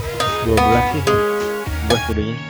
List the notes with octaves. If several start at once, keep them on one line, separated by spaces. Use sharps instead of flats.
D#4
B3
G#3
G#5